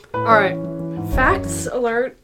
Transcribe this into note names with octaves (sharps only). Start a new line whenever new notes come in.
A2 B4 B5
E3 C#4 C#5
E3 C#4 C#5
E3
E3
G#2
F#2 C#5
D#5
F#2 C#4 C#5
E3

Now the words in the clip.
All right, Facts alert.